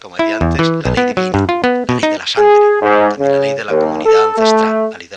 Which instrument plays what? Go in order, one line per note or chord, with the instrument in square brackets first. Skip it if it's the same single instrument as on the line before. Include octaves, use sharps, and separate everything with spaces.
[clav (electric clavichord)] E4
E2
E3
B1
B3
F#3
G2
F4
B3
B2
D#4
[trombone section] G#4
G#2
C#3
D#2
A4
A3